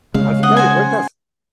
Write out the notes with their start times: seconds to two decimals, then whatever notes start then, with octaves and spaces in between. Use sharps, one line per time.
0.14 C#3 G#3 F5
0.43 D#5 F#5
0.57 F#4 C5 G#5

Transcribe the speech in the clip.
Al final de cuentas,